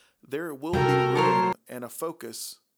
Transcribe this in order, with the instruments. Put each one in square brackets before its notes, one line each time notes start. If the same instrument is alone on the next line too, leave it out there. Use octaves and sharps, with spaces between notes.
[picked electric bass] C3 G3 [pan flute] F#4 [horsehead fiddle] A4 A#4 [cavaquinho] G5
[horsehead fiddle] F#3 C5 [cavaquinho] A4 A#4 C#5